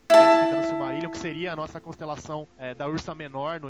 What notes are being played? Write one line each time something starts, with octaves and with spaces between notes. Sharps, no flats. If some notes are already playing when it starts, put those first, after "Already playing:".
E4 A5